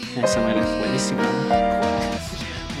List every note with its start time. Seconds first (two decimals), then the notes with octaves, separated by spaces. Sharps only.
0.23 G3 C5 D#5
0.55 A#3 D#4 A#4
0.86 G3
1.18 A#3 D#4 A#4
1.50 G3 D5 F5
1.82 A#3 D#4 A#4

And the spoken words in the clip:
Esa manera es buenísima. ¿no?